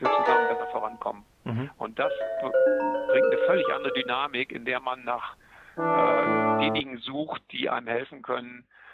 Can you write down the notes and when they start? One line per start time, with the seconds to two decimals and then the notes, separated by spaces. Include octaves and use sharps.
0.05 G#4 A4 D5
0.25 B3 A#4 F#5
2.04 C#5
2.21 E5
2.37 E5
2.54 C5
2.66 D4
2.80 A#5
2.94 C#5
3.09 C5
3.23 A#4
3.41 C5
3.65 D6
3.85 B4
5.78 E3 D4
6.26 A2